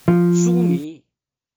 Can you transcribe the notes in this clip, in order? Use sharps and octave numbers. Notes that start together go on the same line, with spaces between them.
F3